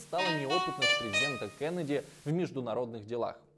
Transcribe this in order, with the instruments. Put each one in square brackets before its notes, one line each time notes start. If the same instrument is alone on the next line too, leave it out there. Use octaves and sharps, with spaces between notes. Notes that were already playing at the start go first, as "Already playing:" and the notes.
[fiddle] D#4
F#4
D5
D#5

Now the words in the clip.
стала неопытность президента Кеннеди в международных делах.